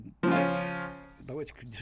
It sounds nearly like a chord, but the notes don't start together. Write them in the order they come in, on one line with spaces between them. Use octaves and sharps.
F3 C#3 F4 C#4